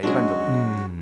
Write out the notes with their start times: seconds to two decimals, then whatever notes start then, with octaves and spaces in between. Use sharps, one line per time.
0.03 F#3 G#3 C#4 D4 F#4 G#4 D#5